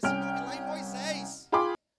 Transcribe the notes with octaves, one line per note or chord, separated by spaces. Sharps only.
C2 C#4 G5 F6 D7
F4 G#4 G5 B5 C6 D6